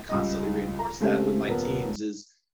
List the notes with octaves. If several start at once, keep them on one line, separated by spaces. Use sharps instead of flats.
C#2 G3 D#5
A#5
C#3 G#3 A3 C4 G4
D#1 B3 A#4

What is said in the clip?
constantly reinforce that with my teams is